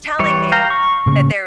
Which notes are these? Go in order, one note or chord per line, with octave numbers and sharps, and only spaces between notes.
E3 G3 C#5
F5 G5 A#5
C#6
A2 C#3 A#3